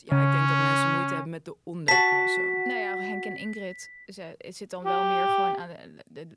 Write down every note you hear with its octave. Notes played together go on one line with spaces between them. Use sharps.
C#3 C#4
F#4 A5 B6
G4